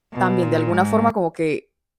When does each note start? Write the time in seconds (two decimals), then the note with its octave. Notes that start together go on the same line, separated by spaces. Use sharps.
0.14 B2
0.42 A#2
0.70 G#2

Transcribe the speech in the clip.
también de alguna forma como que